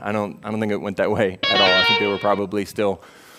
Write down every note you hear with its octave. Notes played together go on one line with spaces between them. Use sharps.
C#5
F#4
A#4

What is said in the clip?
I don't, I don't think it went that way at all. I think they were probably still